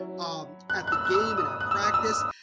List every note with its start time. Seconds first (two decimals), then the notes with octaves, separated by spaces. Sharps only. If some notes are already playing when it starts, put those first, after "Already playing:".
Already playing: F#3 C#4 E4
0.70 F#6
0.87 F#6
0.92 E6
1.05 F#6
1.14 E6
1.37 D#6
1.61 F#6
1.71 E6
1.83 D#6
1.94 E6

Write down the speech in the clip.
um, at the game and at practice.